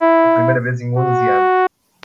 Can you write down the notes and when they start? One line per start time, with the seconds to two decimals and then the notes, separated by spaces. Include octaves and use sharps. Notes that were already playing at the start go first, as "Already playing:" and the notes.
Already playing: E4
0.97 F#4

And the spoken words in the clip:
a primeira vez em 11 anos.